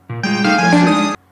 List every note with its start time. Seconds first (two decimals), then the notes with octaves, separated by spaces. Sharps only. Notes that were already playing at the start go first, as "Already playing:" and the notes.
0.09 A#2
0.23 G3 G#3 F4 G5
0.44 A3 D#4 A4 F5
0.58 F3 G#5
0.72 D4
0.87 G#3 D#4 D#6